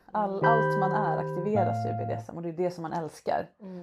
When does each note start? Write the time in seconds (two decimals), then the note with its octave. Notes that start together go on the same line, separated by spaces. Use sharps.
0.42 D#3 G4 C5 B5 G6
1.55 A2 F5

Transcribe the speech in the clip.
All, Allt man är aktiveras ju i BDSM och det är det som man älskar.